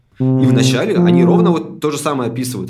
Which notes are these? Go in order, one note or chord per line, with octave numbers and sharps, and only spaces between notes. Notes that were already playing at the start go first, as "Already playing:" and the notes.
C3
F3